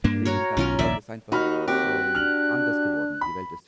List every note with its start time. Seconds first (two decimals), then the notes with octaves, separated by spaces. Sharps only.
0.04 G2 A#3 D4
0.25 F#4 A#4 C#5
0.57 B1 C#4 F4 A#4
0.79 A#1 D#2 G#2 D5 E5
1.32 D#2 D#4 F#4 B5 F6
1.68 C4 F#4 G4 F#6
2.15 D4 F6 F#7
3.21 B5